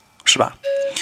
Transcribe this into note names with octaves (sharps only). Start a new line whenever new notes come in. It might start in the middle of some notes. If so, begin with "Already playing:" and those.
C#5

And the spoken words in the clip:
是吧？